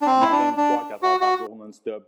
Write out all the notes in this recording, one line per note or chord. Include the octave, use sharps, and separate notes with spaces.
D4
C4
E4
D4
D4
F#4
F#4